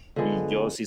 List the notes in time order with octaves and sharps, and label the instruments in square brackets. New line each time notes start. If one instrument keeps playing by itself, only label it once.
[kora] D3 F3 G#3 B3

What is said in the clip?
y yo sí